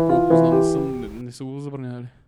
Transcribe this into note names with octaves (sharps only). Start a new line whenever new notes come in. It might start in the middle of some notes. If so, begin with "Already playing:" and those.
Already playing: E3
F4
E3
G4